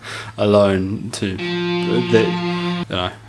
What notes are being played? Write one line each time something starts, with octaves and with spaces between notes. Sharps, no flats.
F3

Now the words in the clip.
alone to they, you know,